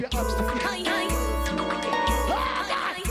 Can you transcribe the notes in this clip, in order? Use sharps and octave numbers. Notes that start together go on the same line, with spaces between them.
G#3 A3 B4 C5
D4 E4 C#5 C#6
F#3 A#3 D#4
B4 A#5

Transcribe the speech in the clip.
you have